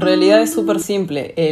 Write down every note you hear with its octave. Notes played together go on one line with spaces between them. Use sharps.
D#4
E4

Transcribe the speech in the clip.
realidad es súper simple.